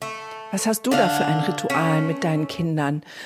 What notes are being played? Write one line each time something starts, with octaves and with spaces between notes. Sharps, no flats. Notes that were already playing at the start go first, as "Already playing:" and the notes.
A3
D3 D4 F5
A3 C#4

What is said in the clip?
Was hast du da für ein Ritual mit deinen Kindern